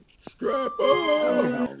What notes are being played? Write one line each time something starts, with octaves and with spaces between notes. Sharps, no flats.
D6
G#4 C6
B3 B4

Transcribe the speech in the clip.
Strap up.